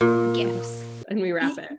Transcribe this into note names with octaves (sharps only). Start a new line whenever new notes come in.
A#2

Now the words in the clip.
gifts. and we wrap it.